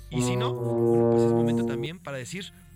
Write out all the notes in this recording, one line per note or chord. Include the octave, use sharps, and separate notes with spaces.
B2
A#2